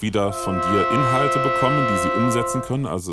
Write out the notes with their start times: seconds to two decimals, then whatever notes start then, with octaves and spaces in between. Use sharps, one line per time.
0.23 F4 C5 E5